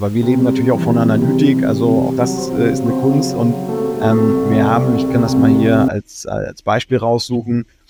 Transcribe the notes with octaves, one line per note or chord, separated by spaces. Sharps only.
C3
G3
G3
E3
C3
G3
C3
G3
C3
C3
C3
G3
F#3
C4
C#3
C4
C4
C#3
F#3
C#3
F#3
A3
A3
A3
C3
C2
C2
C3
C2
C3
C3
C2
C3
C3